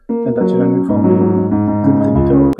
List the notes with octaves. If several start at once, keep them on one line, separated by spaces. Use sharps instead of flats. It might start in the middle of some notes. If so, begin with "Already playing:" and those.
A#3
A#3
F#3
C#4
C#4
G#2
F#3
G#2
G#2
G#2
G#2
C#3
G#3
C#2
C#3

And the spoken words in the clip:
En dat je daar nu van wil kunnen genieten ook.